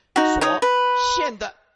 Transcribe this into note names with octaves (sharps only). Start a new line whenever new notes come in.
D#4 F#4
D#4 C#5 D#6
B4